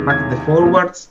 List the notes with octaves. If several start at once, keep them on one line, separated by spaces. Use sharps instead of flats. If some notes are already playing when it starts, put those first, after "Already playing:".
Already playing: E2 C3 D#3 G#3
G#6
C3 F3 A#3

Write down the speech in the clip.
pack de forwards,